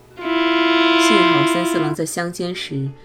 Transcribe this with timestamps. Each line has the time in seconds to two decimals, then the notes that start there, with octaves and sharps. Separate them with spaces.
0.22 E4 F4